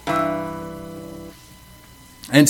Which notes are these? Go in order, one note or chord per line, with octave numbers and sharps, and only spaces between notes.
G2 E3